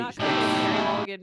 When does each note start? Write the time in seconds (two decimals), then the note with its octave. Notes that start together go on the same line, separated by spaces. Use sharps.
0.20 B1 A2 D#4 G4
0.71 C#3 E4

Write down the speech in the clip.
not cooking. it's- Carey Mulligan